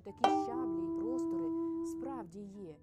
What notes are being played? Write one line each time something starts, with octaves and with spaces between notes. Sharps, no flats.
D#4 G4
E4